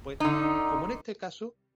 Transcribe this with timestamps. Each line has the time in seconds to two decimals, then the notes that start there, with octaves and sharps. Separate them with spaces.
0.20 D3 D#4